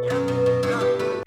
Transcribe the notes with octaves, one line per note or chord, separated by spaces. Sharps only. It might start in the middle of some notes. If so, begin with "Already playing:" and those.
Already playing: B2 A4
F#2
B2
B2
G2 E4
G2 G4
A3 B4